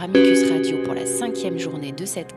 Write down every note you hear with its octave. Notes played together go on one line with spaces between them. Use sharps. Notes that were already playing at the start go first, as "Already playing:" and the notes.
C#4 F#4 G4 B4